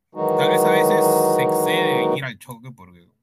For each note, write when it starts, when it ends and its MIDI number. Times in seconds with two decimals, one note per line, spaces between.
0.15 2.14 51
0.15 2.14 52
0.15 2.14 54
0.15 2.14 56
0.15 2.14 63
0.15 2.14 66